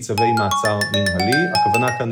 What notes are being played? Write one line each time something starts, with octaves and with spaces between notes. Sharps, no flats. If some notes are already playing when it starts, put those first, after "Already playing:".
G#5
F6
C#6
A6
A6
D5
A6
F#5
G6
G#5
E7
A#6